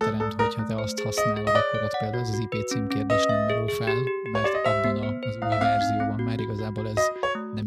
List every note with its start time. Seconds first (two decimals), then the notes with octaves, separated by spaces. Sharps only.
0.01 A3 A4
0.20 A3 A4
0.39 A3 A#4
0.59 A3
0.78 C5
0.98 G#4
1.17 G#4 D#5
1.37 G#4
1.47 D#5
1.55 C#5 D5
1.74 C#5
1.94 F#5
2.14 F#4
2.34 F#4
2.52 B4
2.71 C#4
2.90 C#4
3.10 B4 D#5
3.29 E5
3.50 G#4
3.68 G#4
3.87 G4
4.07 G4
4.26 G4
4.35 C#5
4.44 G4 D5
4.55 D#5
4.64 C5 E5
4.84 B3
5.03 C5
5.23 C5
5.42 A3 F5
5.52 E5
5.61 C4 F5
5.81 D#4
6.00 C4
6.19 F#4
6.39 F#4
6.59 F#4
6.78 F#4
6.97 F#4 D#5
7.16 F#4
7.23 C#5
7.35 A3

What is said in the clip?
teremt, hogy ha te azt használod, akkor ott például ez az IP cím kérdés nem merül fel, mert abban a, az új verzióban már igazából ez nem